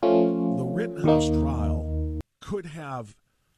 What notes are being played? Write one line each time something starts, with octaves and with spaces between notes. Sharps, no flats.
F3 A3 C#4 F4
D#2 D#3 A#3 D#4